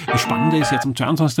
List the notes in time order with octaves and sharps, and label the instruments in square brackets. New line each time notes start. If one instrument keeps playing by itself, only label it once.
[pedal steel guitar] G4 A#4 D#5 F#5 D6
E3 A#3 E4 A5 A#5
D5 D#5 F5 G5 G#5